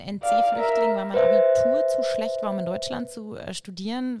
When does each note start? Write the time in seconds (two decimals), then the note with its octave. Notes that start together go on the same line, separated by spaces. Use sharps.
0.23 D5 F5
0.56 A#4 E5
1.14 B4 C5 E5